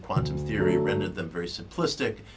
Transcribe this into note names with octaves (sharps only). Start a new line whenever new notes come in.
D2
D3 F#3 A3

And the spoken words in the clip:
quantum theory, rendered them very simplistic,